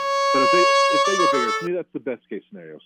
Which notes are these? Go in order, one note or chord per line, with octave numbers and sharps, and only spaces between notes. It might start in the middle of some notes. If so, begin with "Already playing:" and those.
Already playing: C#5
D5
C#5
A4
A4